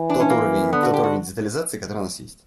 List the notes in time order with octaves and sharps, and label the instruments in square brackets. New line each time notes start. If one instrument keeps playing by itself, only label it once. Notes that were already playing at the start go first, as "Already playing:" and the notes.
Already playing: [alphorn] E3
[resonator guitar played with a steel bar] D4
C#4
A#3
[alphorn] D3 [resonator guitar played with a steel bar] B3
[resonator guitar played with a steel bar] F#4
G4
F#4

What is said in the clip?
тот уровень, тот уровень детализации, который у нас есть?